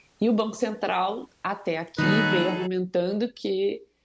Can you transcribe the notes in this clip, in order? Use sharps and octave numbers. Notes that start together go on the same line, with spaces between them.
D#3 F#3 G3 A#3 D#4 G#4 A4 B4